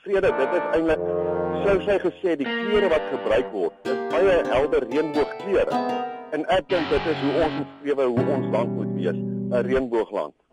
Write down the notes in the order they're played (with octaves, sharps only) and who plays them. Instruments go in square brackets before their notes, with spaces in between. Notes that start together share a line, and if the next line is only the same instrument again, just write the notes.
[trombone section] A#2 D#3 F3 A3 A#3 D4
[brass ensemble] F2 D#3
[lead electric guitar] A#3
G2
[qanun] A#3 G4 G#5 C6
D4
C4
A4 D5
D5 E5 F#5 G5
B4
G#3 B3 C4 E5
A#4
[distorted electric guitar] F#2 C#3
[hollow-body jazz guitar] B2 E3 G3 C#4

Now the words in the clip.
vrede. Dit is eintlik sou sy gesê die kleure wat gebruik word is baie helder reënboogkleure. En ek dink dit is hoe ons moet streef hoe ons land moet wees, 'n reënboogland.